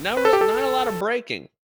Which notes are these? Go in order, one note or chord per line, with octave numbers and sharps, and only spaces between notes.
B4
A4
G4
A4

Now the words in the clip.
No, real, not a lot of breaking.